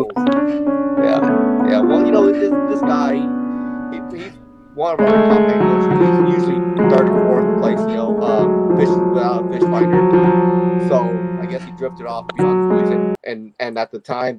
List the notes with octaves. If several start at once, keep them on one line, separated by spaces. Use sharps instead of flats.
B3
C#4
D4
C#4
C#4
B3
A3
B3
F4
D4
C#4
D4
C#4
B3
G#3
A3
G#3
G#3
F#3
F#3
F3
F3
G#3
F#3
A3
G#3
G#3
A3
G#3
A3
G#3
A3
G#3
F#3
F3
F#3
F3
F3
F3
F#3
F3
F#3
F#3
G#3